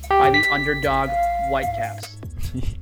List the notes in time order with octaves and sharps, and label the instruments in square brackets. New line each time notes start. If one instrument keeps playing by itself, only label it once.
[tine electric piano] G4
B6
[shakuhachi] F5